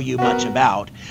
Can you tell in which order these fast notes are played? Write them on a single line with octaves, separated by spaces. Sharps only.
F#4 B3 A#4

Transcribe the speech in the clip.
you much about.